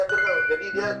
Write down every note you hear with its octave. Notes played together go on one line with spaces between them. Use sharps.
F#6
C7
D7